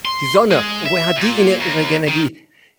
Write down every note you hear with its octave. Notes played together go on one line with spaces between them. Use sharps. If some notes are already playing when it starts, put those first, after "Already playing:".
C6
G#3
E5
A#2
D#2
D#3